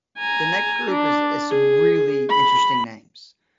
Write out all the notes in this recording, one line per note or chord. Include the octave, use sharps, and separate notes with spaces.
G#5 A#5
D4
G#4
B5